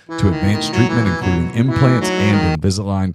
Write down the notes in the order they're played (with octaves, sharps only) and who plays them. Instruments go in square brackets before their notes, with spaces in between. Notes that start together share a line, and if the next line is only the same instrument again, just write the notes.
[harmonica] E3 [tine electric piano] E4
[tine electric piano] E4
[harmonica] D#3
[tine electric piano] B2
[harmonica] D#3 [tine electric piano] A3
[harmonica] F#3 [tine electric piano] E4
[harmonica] E3 [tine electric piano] A3
[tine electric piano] B2 [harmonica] E3
[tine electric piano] B2 [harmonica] F#3
[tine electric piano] B2
B2
[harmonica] E3 [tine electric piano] E4
[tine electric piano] A3
[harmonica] F#3 [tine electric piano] D#4
[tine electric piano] G#3
[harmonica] D#3 [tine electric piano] G#3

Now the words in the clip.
to advanced treatment, including implants and Invisalign.